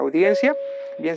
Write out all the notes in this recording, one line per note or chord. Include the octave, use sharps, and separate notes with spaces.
C#5